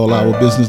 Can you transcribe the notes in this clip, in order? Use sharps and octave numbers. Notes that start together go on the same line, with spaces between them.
F#2 B4
A2 D5